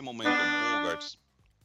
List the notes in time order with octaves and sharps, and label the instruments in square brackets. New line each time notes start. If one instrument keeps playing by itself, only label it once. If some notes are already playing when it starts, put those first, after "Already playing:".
[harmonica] B3 D4